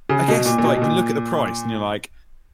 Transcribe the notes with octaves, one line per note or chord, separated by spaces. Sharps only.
C#3
B2
A#2
A#2
B2
B2
A#2